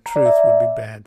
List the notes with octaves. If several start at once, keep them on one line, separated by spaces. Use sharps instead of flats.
A#5
D5
E5